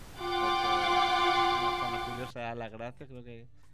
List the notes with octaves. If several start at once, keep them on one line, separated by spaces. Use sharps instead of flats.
F4 F#5 G5 C6 D6